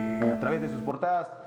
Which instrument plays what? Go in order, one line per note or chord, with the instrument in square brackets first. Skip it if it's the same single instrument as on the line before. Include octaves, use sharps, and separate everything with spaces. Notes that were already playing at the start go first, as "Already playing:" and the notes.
Already playing: [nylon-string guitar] A3
[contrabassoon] A#2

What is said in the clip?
a través de sus portadas,